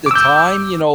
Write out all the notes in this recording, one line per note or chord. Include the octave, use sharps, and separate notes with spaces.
D6 E6 G6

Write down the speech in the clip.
the time, you know,